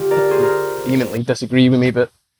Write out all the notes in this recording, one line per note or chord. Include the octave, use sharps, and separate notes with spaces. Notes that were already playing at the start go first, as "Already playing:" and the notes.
Already playing: D3 F4 G4
A#4 D5
G#4 C5
A#4